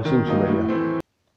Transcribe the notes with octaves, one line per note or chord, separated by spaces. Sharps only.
D#3
F#3 A#3 D#4
A2
E3 A3 C4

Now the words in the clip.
It seems familiar.